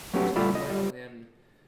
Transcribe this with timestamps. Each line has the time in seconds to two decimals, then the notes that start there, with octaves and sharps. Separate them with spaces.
0.13 F#3 A3 B3 C#4 F#4 G4
0.36 A#2 G3 A3 F4 D5 B5
0.55 D#5
0.70 G3